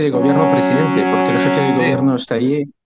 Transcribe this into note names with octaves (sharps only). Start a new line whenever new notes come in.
F#3 C#4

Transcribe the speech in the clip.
de gobierno, presidente, porque el jefe de gobierno está ahí,